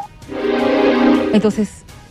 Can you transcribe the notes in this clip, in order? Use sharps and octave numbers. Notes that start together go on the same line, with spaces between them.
B3 C#4 D#4 G4 G#4 C5